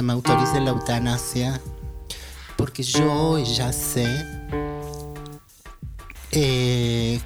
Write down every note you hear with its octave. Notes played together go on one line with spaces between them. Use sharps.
D#3 G4
D3
G5
D3